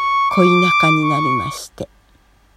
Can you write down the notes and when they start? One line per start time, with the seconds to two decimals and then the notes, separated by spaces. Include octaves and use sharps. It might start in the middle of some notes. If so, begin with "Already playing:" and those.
Already playing: C#6
0.31 D6
1.03 C#6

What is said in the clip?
恋仲になりまして